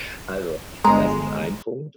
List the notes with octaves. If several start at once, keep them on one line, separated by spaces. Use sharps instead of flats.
G1 G#3 A#5